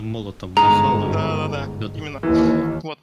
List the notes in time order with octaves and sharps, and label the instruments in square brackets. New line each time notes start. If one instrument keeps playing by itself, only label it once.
[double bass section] G1 G#2 [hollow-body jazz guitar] G#3 D#4 [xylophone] A#5
[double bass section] D#2 [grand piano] E3